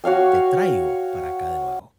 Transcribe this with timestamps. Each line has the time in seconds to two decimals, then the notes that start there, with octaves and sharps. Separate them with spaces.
0.04 F#4 C#5 F5 G5